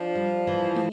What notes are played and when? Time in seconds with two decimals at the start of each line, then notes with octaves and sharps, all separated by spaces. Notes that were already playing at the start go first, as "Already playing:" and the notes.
Already playing: F3 D4
0.15 G3
0.47 E3